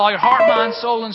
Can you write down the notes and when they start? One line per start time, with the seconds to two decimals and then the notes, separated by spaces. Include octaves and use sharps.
0.23 B5
0.31 C6
0.40 E5
0.48 D5
0.56 A#4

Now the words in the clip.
all your heart, mind, soul, and